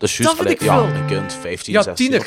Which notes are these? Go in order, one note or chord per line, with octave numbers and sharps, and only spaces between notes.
D3 C4 A4